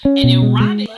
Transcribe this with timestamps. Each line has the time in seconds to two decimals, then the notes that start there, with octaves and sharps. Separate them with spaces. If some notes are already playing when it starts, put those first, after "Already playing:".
0.05 C#4
0.24 B2
0.42 G#3
0.60 G#3